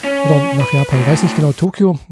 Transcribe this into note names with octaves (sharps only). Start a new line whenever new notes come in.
C#4
B4
D2 A2